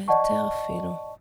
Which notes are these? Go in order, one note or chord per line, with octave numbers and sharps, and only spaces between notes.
D5 D#5 F#5 A5 C#6